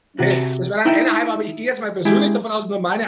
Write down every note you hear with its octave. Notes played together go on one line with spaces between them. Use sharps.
C3 F#4
D#4 E4 E5 G5
G#3 E4 G4